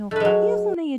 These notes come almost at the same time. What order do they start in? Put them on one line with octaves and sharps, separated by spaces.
A3 B4 G#3 F#3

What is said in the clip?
و یه خونه